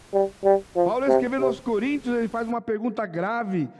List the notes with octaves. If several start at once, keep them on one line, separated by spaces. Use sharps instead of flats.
G3
G3
F3
C3
C3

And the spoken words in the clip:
Paulo escrevendo aos Coríntios, ele faz uma pergunta grave.